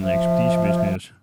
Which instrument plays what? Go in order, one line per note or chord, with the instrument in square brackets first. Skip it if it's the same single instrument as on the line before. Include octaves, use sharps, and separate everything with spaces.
[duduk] F3 [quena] E5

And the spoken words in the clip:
een expertise business.